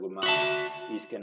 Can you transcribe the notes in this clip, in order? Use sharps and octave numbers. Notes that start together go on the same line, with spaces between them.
F#4 E5 A5